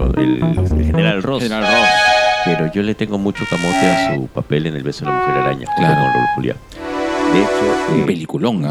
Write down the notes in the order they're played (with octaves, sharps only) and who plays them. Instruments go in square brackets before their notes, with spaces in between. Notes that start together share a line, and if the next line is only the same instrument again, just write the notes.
[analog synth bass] B1
D#4
E3
F#2
D#2
E3
[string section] D#5 F#5 G#5
[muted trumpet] A#4
[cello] C#4 E5 [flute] G5
[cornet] F#4
G#5
[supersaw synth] D4 E4 F#4 B4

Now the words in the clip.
el, el general Ross. General Ross. Pero yo le tengo mucho camote a su papel en El beso de la mujer araña, junto Claro. con Raúl Juliá. De hecho, Un peliculón, un ¿ah?